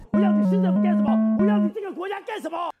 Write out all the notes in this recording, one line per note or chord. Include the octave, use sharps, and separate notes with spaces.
G#3
F#3
G#3
A3
G#3